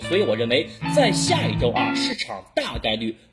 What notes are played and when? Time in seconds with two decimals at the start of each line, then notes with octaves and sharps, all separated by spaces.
0.01 A2 D5
0.81 D2 E3 C#4 A5
1.27 A2 D#3 E3
1.76 A#3 B3 C#4 F4 E5 A5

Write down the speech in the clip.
所以我认为，在下一周啊，市场大概率。